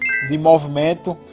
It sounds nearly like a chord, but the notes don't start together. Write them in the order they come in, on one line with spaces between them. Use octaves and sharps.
C7 E7 G6 B6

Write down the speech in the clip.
de movimento